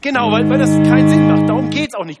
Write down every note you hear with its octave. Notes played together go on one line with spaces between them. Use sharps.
G#2 D#3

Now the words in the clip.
Genau, weil, weil das keinen Sinn macht. Darum geht es auch nicht.